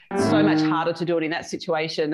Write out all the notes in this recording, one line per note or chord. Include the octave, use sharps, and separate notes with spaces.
G3
A2
D#3